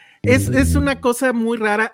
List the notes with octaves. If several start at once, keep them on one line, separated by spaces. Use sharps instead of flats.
G#2
G2
B2
E2